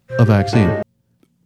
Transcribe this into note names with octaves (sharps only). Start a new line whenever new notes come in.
B2 C5
G4
G#2 F5
A2 G3 G#3 D4 F#4 D#5